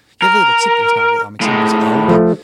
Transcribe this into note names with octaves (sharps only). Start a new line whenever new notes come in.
A#4
A2 G#3
F3 A3